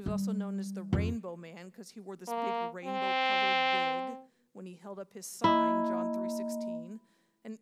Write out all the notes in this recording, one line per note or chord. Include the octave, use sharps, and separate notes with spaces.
G3
F2
A#3
C4
A#3 E4 D#5